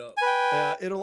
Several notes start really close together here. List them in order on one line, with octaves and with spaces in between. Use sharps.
G#5 B4 G5